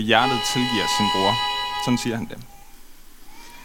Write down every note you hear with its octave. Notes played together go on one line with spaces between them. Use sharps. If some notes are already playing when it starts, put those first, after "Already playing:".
G#4 B5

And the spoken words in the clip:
hjertet tilgiver sin bror. Sådan siger han det.